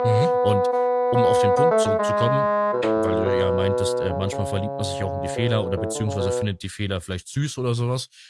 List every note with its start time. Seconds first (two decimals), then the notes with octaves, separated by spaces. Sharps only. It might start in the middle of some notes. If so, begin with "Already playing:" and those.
Already playing: B3
0.73 B3
1.14 B3
1.57 B3
1.71 A3
1.85 A3
1.99 G#3
2.73 B2
2.83 A2
3.25 B2
4.09 C#3
4.20 B2
4.32 C#3
5.35 B2
5.77 A2
5.95 D3
6.07 C#3
6.19 B2